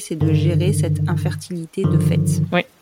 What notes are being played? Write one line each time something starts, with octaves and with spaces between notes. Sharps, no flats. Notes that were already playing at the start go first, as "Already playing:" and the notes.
G2 D3 D#3
G2 D3 D#3 F3